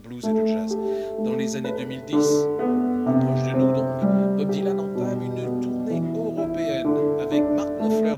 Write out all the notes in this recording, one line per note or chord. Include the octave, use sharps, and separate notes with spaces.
A3
G4
A3
B4
D3
B3
C3
C4
G3
G4
B2
B3
E3
E4
D3
D4
A3